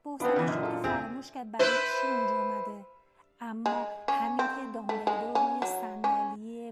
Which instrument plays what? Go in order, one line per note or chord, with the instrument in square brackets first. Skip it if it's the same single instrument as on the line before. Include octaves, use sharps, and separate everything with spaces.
[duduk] B3 [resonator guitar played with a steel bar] C4 D4 [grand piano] F4 B5
[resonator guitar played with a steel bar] C#3 E3
[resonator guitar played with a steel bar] F#2 [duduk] A#2 [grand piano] D#5 E5
[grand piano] D4 F4 A4
[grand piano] F#1 E5 [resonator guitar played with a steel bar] C4 G#4
[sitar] E4 B4 C5
[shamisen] G#3
C#4
C4
A3
G#3
C#4
F#3
C#4